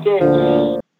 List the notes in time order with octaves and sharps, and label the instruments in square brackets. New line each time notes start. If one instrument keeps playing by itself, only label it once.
[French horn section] D2 A#2 D3 [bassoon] F3